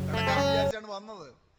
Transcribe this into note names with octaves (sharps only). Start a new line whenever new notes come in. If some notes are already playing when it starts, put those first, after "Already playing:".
Already playing: F#2 C#3 F#3
A3
C4
C#4